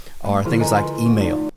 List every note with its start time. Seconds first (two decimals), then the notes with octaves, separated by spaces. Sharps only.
0.24 A3 B5
0.45 D3 F3 E4 F4 G#4 A4
0.59 A#4 D#5 G#5 A#5
0.77 B4 C6
1.06 A3 F4
1.21 D#4 D5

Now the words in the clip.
are things like email.